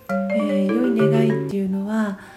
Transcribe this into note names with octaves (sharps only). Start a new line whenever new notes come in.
G3 C#5
D5
D4
C#5
E4 A4
G4
D3 G4
F#4
C#4 A4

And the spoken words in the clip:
えー、良い願いっていうのは